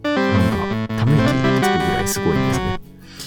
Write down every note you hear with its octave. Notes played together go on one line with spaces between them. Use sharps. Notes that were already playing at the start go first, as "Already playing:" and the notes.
D4
G3 C4
A2
G3
A2
A2
A2
C4
C3 D4
G3 E4
G3 F#4
G3
G3
G3
C3
F#3